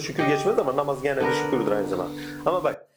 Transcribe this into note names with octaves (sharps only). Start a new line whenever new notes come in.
G4 D#5
D3 B3 A#4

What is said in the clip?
şükür geçmez ama namaz gene bir şükürdür aynı zamanda. Ama bak